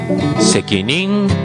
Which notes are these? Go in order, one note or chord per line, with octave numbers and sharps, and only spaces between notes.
F#3 D4
D3
F#3 A3 E4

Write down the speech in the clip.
責任